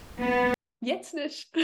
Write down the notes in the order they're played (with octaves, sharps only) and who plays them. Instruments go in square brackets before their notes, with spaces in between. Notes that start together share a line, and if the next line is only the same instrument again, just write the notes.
[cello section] B3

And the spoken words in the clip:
Jet dus.